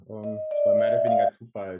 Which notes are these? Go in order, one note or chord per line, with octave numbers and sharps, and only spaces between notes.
D#5
D5
E5
F5